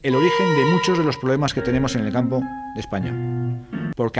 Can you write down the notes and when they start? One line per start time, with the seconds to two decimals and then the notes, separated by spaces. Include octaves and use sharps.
0.10 A#4 B5
1.57 C4 A#4 C#5
1.83 C4
2.42 G#5
3.01 B2 F4
3.73 D#3 F3 F#3 A3 A#3 C#4